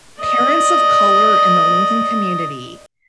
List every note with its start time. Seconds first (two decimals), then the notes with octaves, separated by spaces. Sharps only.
0.22 D5 D#5